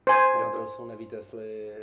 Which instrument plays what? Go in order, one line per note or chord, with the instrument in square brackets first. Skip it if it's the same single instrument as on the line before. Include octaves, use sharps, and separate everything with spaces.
[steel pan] C5 G#5